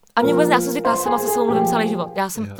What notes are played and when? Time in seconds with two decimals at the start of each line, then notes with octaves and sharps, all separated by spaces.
0.21 A#2 F3 A#4
0.85 C5
1.06 G#4
1.27 G#4
1.48 A#2 F3 G4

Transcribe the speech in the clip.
A mě vůbec, já jsem zvyklá sama se sebou mluvím celý život. Já jsem, Jo.